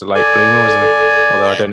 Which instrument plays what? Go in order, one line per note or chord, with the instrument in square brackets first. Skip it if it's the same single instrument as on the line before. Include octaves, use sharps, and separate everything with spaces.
[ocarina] A4 [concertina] D5 G#5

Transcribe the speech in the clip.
a late bloomer, wasn't he? Although. I don't